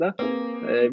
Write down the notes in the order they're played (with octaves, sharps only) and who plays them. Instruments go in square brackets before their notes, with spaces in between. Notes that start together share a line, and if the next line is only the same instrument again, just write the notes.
[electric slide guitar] A#3 [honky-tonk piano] C4 G#4 [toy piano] B4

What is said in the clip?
da e,